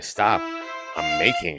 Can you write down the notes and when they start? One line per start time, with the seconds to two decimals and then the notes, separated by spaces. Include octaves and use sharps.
0.17 E4
0.63 C5
0.95 F5